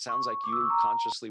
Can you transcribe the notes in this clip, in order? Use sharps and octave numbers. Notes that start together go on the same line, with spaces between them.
C#6
D6
E6
C#6
A#5